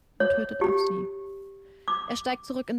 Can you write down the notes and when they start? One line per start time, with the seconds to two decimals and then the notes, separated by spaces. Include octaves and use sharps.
0.20 C#5
0.61 G4
1.88 D6